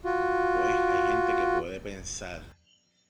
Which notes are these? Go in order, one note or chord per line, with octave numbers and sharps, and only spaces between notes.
F4 F#4